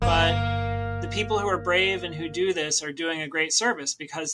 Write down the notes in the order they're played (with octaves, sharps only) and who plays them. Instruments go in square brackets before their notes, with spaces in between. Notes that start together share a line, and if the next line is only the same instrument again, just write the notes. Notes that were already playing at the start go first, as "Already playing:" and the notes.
[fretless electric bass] G1 [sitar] A#3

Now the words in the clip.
But the people who are brave and who do this are doing a great service because